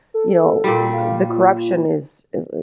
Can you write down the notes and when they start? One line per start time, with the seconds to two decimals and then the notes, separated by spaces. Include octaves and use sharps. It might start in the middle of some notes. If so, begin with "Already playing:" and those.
0.14 A4
0.64 A#2 G3
0.93 F5
1.29 F4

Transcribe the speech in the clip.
you know, the corruption is, uh,